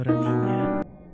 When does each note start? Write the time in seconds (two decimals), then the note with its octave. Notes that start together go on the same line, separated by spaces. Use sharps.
0.08 A#3 D#4
0.25 B2
0.42 G3
0.59 D4